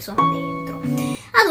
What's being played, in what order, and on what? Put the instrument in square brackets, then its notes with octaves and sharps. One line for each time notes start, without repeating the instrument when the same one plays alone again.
[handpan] E3 C#4 [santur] C#6
[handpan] D3 B3 C#4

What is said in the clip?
sono dentro. Ad